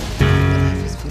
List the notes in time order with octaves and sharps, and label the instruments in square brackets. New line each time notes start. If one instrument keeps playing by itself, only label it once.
[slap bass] F#2 C#3